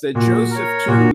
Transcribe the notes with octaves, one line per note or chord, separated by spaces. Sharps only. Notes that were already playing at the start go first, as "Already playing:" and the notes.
A#2 F#4
A#4 C#5
A#2 F#4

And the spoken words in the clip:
that Joseph too